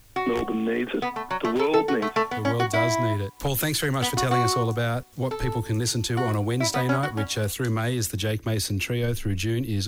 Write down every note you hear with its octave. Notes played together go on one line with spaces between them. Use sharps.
F#4
B3
A3
F#3
A3
A4
A4
F#4
A3
A3
B3
C#4
F#4
E4
B3
F#4
F#4
A4
F#4
E4
B3
C#4
F#4
C#4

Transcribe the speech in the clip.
Melbourne needs it. The world needs it. The world does need it. Paul, thanks very much for telling us all about what people can listen to on a Wednesday night, which uh, through May is the Jake Mason Trio, through June is